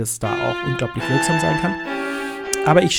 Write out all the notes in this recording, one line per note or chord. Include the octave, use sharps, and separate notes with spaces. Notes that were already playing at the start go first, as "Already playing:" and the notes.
F4
E3 A5
C#4 G4
G4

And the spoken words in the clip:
es da auch unglaublich wirksam sein kann. Aber ich